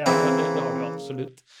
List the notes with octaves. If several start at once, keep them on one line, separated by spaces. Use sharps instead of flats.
C#3 E3 A#3 C4 E4